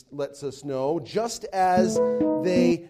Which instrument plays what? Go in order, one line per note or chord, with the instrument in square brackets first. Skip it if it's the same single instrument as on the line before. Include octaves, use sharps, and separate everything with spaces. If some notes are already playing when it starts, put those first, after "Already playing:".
[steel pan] A3
B4
D#4
B3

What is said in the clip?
lets us know, just as they